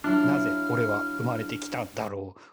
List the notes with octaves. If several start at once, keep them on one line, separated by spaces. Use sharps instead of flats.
F#3 D4 E4 F4 F6